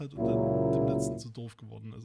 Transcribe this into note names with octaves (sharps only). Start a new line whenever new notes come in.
C#2 A#2 C#3 F#3 A#3 E4